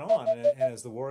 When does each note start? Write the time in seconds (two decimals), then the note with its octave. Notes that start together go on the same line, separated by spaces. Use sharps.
0.09 E5
0.26 E5
0.44 D5
0.60 E5